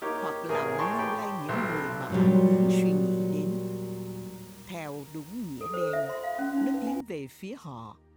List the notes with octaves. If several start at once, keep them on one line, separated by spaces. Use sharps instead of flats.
A#3 D#4 G4 C#5
A1 G#4 A#4 G#5
C#5 G5 A5 C6 C#6
G4 G5 B5
B1 A4 C6
A#2 F#3 G3
A4
C5
E5
C6
F5
C#4
D#4
B4
G#5